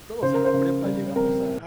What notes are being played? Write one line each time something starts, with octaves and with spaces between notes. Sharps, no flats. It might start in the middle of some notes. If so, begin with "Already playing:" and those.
C#3 C5
A#4
C5
C#3
G3
C4 A#4